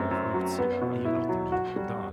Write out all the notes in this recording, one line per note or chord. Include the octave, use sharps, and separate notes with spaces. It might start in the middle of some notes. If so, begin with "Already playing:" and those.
Already playing: F#2 A3 C4
F#2
F#3
B3
B2
E4
F#3
F#4
G3